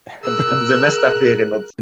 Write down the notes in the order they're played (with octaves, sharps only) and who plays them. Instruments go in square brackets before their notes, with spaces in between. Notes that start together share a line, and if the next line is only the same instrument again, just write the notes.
[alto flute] G#4 [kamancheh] A#4 F#6 [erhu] E6